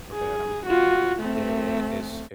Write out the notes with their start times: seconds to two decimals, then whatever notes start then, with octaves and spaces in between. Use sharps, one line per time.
0.13 G#4
0.66 F4 F#4
1.19 A3 C4